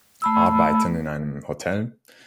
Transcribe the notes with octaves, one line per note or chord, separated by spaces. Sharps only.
A3 B5 E6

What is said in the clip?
Arbeiten in einem Hotel,